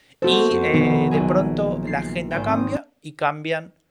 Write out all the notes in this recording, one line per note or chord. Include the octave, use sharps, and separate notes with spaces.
A3 B3 F#4 A4 C5
F1 D#3 B3 D#4
A#1 F#3 G#4
C7
G#1 C5 G5
C4 D#6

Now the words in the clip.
y eh, de pronto la agenda cambia y cambian